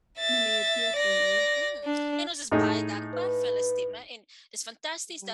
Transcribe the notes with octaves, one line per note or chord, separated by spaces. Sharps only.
E5 A6
D5 A#6
D4
A2 D#4 G#4
B4